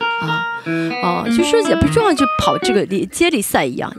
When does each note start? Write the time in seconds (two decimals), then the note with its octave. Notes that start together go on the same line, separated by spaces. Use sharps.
0.01 A#4
0.28 A#4
0.66 E3
0.90 B3
1.26 A#3
1.39 D4
1.65 E4
1.87 D#3
2.00 F#4
2.19 D#5
2.42 D5
2.62 F#4